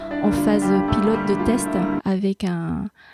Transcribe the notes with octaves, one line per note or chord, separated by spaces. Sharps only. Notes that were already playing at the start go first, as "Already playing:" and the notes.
Already playing: G2 E4 E5
D4 D5
D3 G3 A#3
F4
G2 G3 G4
A3 A4
D3 G3 A#3
G3 G4
G2 F4
E4
D3 G3 A#3